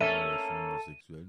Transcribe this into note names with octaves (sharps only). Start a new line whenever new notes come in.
A#3 C#4 A4 E5 D#7